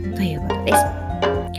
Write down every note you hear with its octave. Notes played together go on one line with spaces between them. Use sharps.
A#4
D4 E5 G#5
C#3 C5 D5